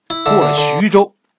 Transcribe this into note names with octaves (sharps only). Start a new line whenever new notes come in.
E4
D3 E5
D3
D3